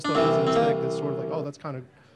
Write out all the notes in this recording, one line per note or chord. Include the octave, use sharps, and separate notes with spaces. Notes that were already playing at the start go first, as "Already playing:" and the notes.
D4
C2 C3 E3 C4
C4
A#3